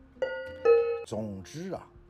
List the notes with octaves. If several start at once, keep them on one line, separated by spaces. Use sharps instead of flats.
C5
A#4